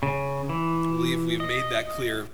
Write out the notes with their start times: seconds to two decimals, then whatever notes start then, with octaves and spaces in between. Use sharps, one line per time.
0.03 C#3
0.49 E3
1.40 D#5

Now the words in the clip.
Believe we have made that clear.